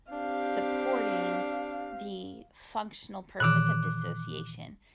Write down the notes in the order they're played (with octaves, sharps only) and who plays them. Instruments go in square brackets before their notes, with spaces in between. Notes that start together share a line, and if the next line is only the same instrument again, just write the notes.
[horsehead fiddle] C4 G4 [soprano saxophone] D4 [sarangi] F5
[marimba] A#2 D#3 E3 [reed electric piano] D6 F#6